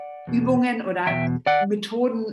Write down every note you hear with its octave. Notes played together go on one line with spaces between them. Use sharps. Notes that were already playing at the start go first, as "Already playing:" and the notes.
Already playing: D5 F#5
E2 B2
E2 B2 E5 G5
D5 F#5